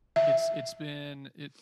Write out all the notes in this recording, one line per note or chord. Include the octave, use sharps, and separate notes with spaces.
E5